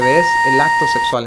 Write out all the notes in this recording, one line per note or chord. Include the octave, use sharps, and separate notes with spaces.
A#5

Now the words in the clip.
ves el acto sexual